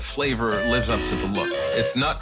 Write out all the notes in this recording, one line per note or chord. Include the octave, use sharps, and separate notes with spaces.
D5
D#4 F#4
F4
C#5 D#5